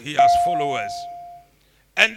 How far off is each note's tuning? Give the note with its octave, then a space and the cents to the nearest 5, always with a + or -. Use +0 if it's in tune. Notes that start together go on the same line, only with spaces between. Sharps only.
F5 +0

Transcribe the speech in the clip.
he has followers. And